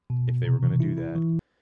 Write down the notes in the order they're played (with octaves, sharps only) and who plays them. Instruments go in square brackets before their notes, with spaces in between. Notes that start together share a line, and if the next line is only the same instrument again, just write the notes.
[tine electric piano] B2
B2
C3
E3
E4
E4
E3